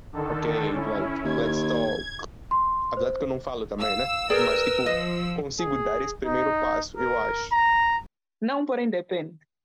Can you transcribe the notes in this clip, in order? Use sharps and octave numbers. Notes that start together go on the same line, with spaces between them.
D3 D#3 A4
C#4 E4
D#2 G#6
C6
C5
F5 E6
G#4 A#4 B4 D5 G5
F3 D#5
G#4
D#4
A#4
A#5